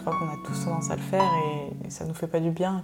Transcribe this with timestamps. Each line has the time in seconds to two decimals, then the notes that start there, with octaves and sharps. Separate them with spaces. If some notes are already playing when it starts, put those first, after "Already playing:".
Already playing: F#3 B3 E4
0.12 C#6
0.48 C#3 F#3 A3
1.20 B5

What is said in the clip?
crois qu'on a tous tendance à le faire et, ça nous fait pas du bien,